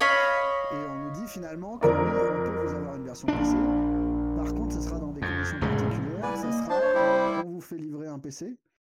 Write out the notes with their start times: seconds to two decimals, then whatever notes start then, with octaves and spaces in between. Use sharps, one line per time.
0.01 C#5 D#5 F5 B5
1.81 F2 A#4 D5
3.28 A#1 D4
5.22 F2
5.61 F1 A2 C#3 G#3
6.23 G3 B3 E4 B4 D5 G#5
6.42 A#3 D#5
6.70 D4 C5 A5
6.82 C#5
6.94 G3 E4 G4